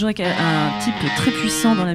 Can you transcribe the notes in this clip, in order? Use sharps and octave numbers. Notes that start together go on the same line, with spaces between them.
F#2
G#2
F#2
G#2
D#3